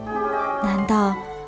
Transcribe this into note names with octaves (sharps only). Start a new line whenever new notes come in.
G#4
G4
C#4
D#5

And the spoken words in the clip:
难道